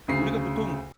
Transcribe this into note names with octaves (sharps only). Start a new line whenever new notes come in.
D2 C#3 C7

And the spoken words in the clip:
우리가 보통